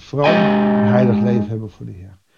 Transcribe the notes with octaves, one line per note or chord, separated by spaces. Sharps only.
G#3 D#4 G4 D#5 G5 G#5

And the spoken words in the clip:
vroom, een heilig leven hebben voor de Heer.